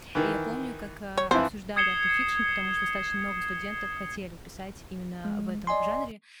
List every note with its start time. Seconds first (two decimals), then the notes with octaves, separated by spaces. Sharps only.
0.15 D#3 E3
1.18 C#5
1.31 F2 E3 E4 C5
1.76 D#6 G#6 C7 C#7 E7 G7
5.25 G#3
5.67 D5 D#5 G#5 C6